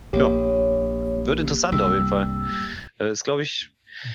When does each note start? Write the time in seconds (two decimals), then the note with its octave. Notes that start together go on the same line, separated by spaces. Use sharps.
0.13 A#1 A#3 G4 C#5
1.72 C2 G2 G3 E6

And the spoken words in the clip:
ja, wird interessant auf jeden Fall. Äh, ist, glaube ich,